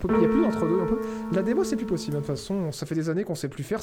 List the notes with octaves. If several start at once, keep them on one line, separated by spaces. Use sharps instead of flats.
A3 A#4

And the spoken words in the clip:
Il y a plus d'entre-deux. On peut. La démo, c'est plus possible. hein, De toute façon, ça fait des années qu'on sait plus faire.